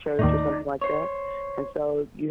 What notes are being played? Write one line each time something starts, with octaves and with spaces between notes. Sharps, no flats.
D#2 A2 D#4 D5
C5 C#5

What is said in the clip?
church or something like that. And so you